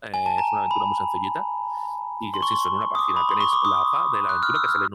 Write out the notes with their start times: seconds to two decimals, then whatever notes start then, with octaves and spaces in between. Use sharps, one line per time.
0.14 G#5
0.26 A5
0.38 A#5
0.71 B5
2.34 C6
2.42 C#6
2.52 C6
2.95 D#6
2.99 D6
3.16 B5
3.29 C6
3.40 C#6
3.53 D6
3.65 D#6
4.29 F#6
4.43 F6
4.55 E6
4.69 F6